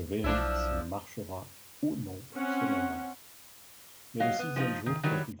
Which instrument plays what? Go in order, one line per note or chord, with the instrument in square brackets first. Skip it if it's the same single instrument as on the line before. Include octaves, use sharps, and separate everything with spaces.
[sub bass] B1 [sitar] F3 D4 E4
[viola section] C4 C#4 F#5
[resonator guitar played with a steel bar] F#3 D#5 F5
B3
F3 G#3 B3 D#4 F4
D#3
D#3 F#3 G3 E4 C#5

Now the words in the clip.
verrai s'il marchera ou non selon ma loi. Mais le sixième jour, quand ils